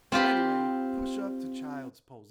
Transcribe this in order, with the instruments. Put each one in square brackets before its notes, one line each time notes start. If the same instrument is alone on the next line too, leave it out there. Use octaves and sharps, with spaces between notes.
[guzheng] C4 F4 G4 B5